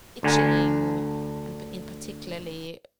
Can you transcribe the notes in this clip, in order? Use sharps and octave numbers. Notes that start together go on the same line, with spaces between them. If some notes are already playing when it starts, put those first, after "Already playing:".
D2 D3 G#5 A#5